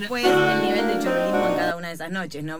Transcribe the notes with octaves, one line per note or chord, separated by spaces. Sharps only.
A2 D4 F#4
A#3 D4
C4 D#4
A#2 D4 F#4
D#4